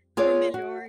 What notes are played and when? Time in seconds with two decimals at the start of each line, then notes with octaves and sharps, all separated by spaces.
0.17 F4 G#4 C#5 D5
0.54 F#4